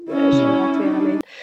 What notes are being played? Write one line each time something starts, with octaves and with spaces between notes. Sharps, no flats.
C#4 E4
D4 D#4